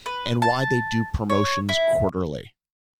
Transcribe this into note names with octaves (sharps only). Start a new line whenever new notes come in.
B4
A5
C#5
E4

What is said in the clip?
and why they do promotions quarterly.